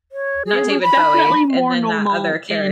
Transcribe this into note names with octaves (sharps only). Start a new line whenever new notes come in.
C#5
G#4
B5